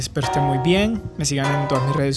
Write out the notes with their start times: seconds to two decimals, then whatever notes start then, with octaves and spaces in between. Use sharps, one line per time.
0.23 D#3 F#3 A#3 A#4
1.44 D#3 G3 B3 B4
1.75 C5